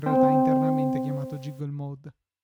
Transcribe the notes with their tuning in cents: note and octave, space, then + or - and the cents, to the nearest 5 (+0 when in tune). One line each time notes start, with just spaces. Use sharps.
C4 -20 C5 +0 G5 +0